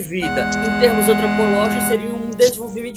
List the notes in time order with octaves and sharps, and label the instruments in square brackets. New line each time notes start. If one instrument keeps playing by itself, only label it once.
[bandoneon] E2 F#5 F#6 [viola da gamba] G#3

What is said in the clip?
vida. Em termos antropológicos, seria um desenvolvimento